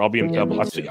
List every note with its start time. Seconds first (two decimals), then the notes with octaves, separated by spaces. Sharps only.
0.21 E3
0.35 B3
0.50 G#3